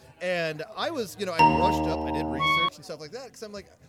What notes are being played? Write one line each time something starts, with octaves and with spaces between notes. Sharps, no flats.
D#2 A#5
C#6